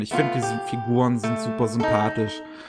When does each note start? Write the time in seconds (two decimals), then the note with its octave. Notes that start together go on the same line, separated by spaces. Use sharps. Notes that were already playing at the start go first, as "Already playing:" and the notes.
0.11 A3 B3 E4 F4
0.42 G4
1.24 A3
1.80 D#4 A4